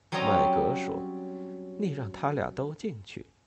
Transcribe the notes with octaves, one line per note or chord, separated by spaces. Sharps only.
F#3 G3 C4 C#4 D#5 A#5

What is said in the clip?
麦格说，“你让他俩都进去，